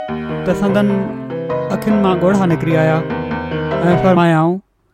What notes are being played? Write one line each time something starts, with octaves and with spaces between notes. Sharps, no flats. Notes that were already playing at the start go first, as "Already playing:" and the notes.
Already playing: D#5 F#5
D#2
D#3
G3
B4
C2 C5
A3
C3
E3
F#1 B4 D#5
A3
E2 C5 E5
D#3
C2
C2
C3 C5
D#3
E2
E2
D#3
G3 C5 E5
C2 D#5 F#5